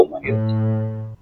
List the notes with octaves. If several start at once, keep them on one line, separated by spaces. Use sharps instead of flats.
A2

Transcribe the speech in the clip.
humanidad.